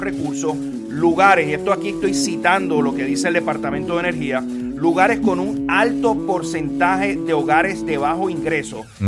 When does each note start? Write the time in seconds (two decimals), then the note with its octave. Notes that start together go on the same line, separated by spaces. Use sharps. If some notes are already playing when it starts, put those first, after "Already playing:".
Already playing: C#3
0.71 B2
0.78 A2
0.95 B2
1.11 F#2
1.27 F#3
1.76 E3
2.01 C#3
2.25 A2
2.58 F#2
2.74 E2
2.91 F#2
3.07 F#2
3.24 A2
3.72 F#3
3.88 E3
4.01 C#3
4.04 B2
4.70 C#3
6.17 E3
6.41 E3
6.66 C#3
7.15 E3
7.64 A2
7.89 A2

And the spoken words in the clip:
recursos, lugares, y esto aquí estoy citando lo que dice el Departamento de Energía, lugares con un alto porcentaje de hogares de bajo ingreso